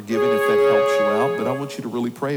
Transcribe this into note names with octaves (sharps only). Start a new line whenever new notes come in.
G#4 C#5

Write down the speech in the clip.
giving if that helps you out. But I want you to really pray